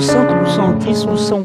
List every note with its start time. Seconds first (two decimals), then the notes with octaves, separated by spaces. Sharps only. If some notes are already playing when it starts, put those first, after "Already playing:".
Already playing: C#3
0.08 D4
0.28 F3
0.49 C#3
0.67 A2
0.87 G#3
1.07 G#3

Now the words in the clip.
Santo para o Santíssimo são